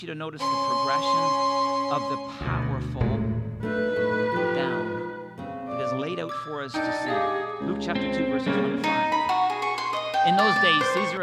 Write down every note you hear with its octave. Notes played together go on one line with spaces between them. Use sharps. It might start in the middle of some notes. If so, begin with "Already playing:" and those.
C#4 C6
D2 B2
D#1 A2 G#3
A3 D4 D#4 B4
A2
F3 G4
C#3 C4
D5
D6 E6 G#6
D4 D#4 G5 A5 E6 G6
G4 G#4 D#5 F5 D#6
C#2
C4
C#3 G3 A#3 C#4
D#4
B5
F#4
G#4
C#6
C6
D#5
G5
D5
D5
C5
C#6